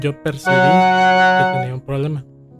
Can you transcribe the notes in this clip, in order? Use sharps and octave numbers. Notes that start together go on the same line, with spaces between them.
F#3 F#5